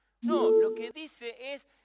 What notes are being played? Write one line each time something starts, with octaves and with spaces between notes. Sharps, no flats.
A#3
F4
A4